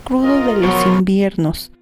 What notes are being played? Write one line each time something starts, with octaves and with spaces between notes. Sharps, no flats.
F4 A#4 D#5
B2 F3 F#3 C#6